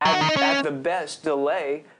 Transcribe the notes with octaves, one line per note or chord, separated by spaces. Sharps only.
F#3
F#4
D#3
D#4
C#4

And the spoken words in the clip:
at at the best delay,